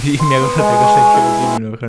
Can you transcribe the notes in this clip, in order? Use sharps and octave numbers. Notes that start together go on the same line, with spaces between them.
C6
B3
G#3
C#6
E4
C4